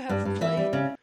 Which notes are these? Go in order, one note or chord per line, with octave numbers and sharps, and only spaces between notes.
G2
G2
E3 E5
G3
C#3